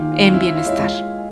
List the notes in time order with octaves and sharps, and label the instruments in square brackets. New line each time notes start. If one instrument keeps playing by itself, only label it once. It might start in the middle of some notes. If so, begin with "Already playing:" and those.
Already playing: [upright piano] D#3 [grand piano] F4 G4
[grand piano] F4
F4
[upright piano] C#4 [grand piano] E4
[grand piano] F4
E4
[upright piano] G#3 [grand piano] F4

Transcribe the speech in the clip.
en bienestar.